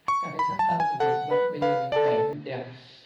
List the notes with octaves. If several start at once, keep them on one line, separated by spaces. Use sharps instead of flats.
C#6
B5
A5
G#5
A4 F#5
B4
B4 F5
A4 D5